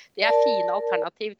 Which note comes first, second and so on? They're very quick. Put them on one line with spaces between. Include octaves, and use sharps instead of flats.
D5 A5 A#4